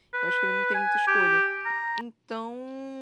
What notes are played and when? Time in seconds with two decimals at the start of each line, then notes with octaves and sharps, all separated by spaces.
0.14 B4
0.74 G#5
1.07 G4
1.66 A#5